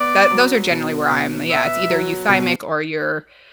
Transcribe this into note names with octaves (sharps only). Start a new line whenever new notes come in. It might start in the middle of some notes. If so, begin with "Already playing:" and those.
Already playing: B3 D5
F#3
B2
B2
B3 E5
F#3
B2